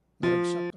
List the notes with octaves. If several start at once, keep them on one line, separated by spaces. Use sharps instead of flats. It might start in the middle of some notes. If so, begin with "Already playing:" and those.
F3